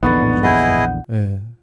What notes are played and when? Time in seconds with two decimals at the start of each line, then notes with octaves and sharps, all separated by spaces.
0.03 A#1 E2 D3 B3 D#4 C#6 A6
0.43 E4 G#4 D#5 F#5 G6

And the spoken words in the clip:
너무 좋았어요. 예,